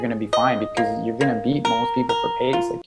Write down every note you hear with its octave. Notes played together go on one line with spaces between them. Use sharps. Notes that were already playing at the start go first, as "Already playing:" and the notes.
Already playing: G#4
D#5
A#3
A#3
A#4
A#4
F4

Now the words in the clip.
going to be fine because you're going to beat most people for pace. Like